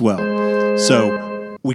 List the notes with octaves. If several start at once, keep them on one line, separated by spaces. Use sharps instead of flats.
G#3 C5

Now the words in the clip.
well. So we